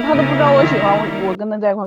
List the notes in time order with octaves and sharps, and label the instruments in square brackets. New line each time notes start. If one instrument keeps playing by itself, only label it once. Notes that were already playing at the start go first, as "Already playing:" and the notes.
Already playing: [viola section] A#3 E4 A#4
[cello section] C#3
D#3
G3